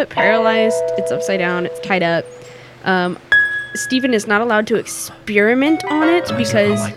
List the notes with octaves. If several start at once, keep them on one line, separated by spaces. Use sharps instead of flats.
B4 E5 A#5 B5
G#6
F#5
G4 B5
C5 D5 F5 A#5 C#6
G#2 A3 C#5 E6
G#3 E5 D#6